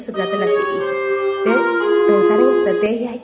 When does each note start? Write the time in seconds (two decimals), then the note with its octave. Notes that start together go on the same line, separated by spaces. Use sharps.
0.14 G4 D#5
0.37 G#4
0.47 C#5
0.58 G4
0.81 C5
1.48 F4 A#4
1.81 G#4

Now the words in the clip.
se trata el activismo, de pensar en estrategias